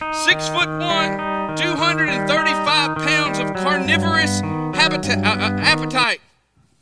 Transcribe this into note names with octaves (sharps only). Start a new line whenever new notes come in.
D#4
D#3
D#3
G3
D#4
D#3
D#3
G3
D#4
D#3
D#3
G3
F#3
G2
B3
D#3
F#3
G2
B3
D#3